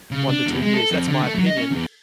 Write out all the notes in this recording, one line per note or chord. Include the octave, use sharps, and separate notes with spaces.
C#3
D4
E2
G#3
A4
F2
D3
A3
F#3
D#5
C#4
E2